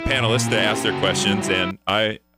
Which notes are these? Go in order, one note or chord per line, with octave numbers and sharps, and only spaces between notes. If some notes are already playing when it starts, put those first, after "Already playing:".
Already playing: E4
A#2
A#3
E4 F#4 A#4
C#4 G4
C#3 F#4
G3
F#3
E4